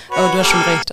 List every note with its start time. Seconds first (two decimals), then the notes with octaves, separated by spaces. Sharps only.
0.11 F#4 B4 C#5
0.38 G3 A#3 A4